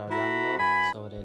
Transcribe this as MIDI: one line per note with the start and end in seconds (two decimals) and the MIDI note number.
0.11 0.55 64
0.11 0.55 66
0.11 0.55 69
0.11 0.55 82
0.11 0.55 83
0.58 0.89 42
0.58 0.89 80
0.58 0.89 83